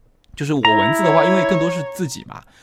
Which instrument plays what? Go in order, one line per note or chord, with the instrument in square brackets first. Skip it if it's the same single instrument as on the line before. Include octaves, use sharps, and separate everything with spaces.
[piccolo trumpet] E4 [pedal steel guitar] A#5
[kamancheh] C#5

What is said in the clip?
就是我文字的话，因为更多是自己嘛，